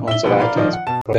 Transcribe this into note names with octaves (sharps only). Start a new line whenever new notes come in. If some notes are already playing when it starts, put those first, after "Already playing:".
E5 G7
A#1 B2 B4 F#5
A#4 D5 F5 B5
D#3 F3 F4 D5 D#5
F#5
B2 A5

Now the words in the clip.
und so weiter und so fort.